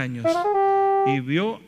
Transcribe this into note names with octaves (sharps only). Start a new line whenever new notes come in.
E4
F4
G#4
G4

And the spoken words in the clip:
años y vio